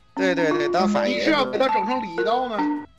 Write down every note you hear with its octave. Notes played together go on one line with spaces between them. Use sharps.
C#4
D4
F4
G#3
D5
A5
A#4
D4